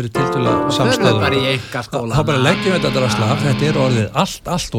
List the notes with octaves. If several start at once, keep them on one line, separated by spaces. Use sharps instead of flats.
F3 A3 B3 F4
A#3 D4 E4 F#4
G3
B3 C5 F5
B1 G#3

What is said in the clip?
verið tiltöla skóla þá bara leggjum við þetta drastlaf þetta er orðið allt, allt